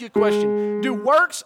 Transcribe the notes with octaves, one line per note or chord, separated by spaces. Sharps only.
G#3